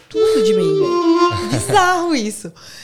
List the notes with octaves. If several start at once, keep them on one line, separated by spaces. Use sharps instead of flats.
A4
G4
F4
E4
F4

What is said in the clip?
tudo de mim, velho. Bizarro isso.